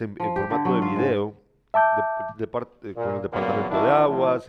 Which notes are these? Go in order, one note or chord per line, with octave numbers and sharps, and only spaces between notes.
F3
G4
D3
F#3
F4
G#2
E5 A5 D6 G6
A#2
F#2 A#2 C#3 F#3 A#3 B3
A1 F2 D#3 A3 D4 E4
A2 D3 F3